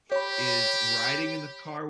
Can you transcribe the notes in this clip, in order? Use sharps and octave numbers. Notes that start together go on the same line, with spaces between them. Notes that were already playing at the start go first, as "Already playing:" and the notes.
G4 C#5 B5